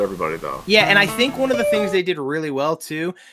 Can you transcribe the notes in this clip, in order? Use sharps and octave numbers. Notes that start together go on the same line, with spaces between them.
D#3
A3
E3
D5
G#4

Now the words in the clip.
everybody though. Yeah, and I think one of the things they did really well too